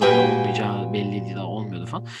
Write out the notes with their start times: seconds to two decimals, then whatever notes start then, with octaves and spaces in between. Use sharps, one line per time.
0.01 A#2 F#4 G4 B4 G5 G#5